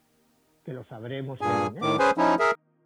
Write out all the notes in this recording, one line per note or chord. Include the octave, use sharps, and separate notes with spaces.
G2 A#2 G#4 G#5
A2 D#3 D6
C#4 G#4 B4 C5 G#5
F3 C#4 D#4 E4
G#4 A#4 E5